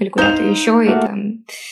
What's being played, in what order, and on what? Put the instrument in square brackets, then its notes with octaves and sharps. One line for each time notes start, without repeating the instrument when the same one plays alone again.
[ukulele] D#4 C5 F5 [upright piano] G6 F7
[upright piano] A3 A#3 F#4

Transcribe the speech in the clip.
или куда-то еще, и там